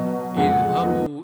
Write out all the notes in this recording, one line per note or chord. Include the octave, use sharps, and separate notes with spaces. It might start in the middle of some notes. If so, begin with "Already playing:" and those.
Already playing: B2 F#3 B3 D#5
F2 C#3 G#3 F#5
F3 B3 D#4 D#5